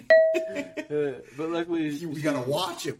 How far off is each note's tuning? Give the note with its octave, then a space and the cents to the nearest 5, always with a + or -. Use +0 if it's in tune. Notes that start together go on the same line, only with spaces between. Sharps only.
E5 -45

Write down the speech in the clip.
Uh, but luckily, you, you gotta watch it.